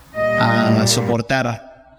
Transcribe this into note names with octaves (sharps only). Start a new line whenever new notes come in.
A#2 G3 D#5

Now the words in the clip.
a soportar